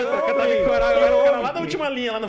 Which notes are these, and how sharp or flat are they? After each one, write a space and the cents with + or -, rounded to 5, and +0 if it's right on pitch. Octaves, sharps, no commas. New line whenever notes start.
C#5 +0
C#5 +30